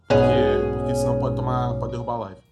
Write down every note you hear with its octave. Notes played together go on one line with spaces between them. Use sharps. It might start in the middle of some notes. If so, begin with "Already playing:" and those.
B1 G#2 B2 C#4 G#4 F#5